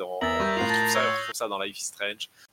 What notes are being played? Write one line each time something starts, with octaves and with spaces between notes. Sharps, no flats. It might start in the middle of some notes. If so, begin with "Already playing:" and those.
E2 A#4 E5 D#6 A6 F#7
G3 C#6 G6
A2 F4 F#6 C7 F7
A5 A6 A#6
C#5 E6 G6 G7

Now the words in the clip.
On, on, on, retrouve ça et on retrouve ça dans Life is Strange,